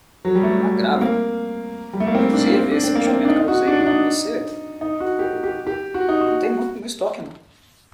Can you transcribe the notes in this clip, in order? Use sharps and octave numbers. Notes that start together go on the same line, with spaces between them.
F#3
G3
A3
C4
A#3
G3
A3
A#3
C4
D4
A#3
C4
D4
C4
A#3
C4
D4
D#4
D#4
F#4
D4
D4
D#4
D#4
F#4
G4
G4
G4
F#4
D#4
F#4